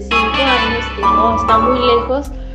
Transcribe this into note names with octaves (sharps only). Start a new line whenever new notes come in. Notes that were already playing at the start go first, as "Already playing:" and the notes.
G#4 C#6 E6
D4
B4
A4
B5 D6
C#6 E6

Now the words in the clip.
cinco años, que no está muy lejos,